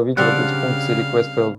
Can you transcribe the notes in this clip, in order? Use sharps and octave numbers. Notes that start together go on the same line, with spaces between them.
C#3 G3 C4 D4 F5 F#5